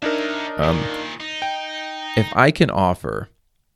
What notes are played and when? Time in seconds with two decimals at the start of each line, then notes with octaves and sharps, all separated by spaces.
0.02 D4 D#4 A#4 C#5 E5
0.63 A#2 D#3
1.20 D#4
1.42 G5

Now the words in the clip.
Um, if I can offer